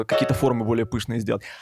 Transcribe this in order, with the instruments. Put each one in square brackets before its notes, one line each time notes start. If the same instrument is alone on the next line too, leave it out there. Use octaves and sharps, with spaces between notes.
[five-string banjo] F#4 A4 C#5 D#5